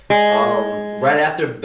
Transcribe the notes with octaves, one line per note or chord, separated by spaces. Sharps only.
G#3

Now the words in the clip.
um right after